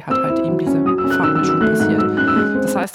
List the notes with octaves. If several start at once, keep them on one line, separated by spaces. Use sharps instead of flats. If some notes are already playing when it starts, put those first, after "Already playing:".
C4 E6
E4
F#3
C#4
F#3 D#6
E6
C#4
F#6
D#3 E6
E6
F#3
E6
A3 F#6
G#2 F#6
F#3 E6
C#4 F#6
E6
G#3 F#6
C4